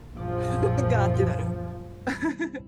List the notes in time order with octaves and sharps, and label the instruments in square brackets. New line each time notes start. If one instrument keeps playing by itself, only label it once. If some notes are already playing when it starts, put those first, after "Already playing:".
[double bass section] A#1 F#2 F3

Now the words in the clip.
ガーってなる。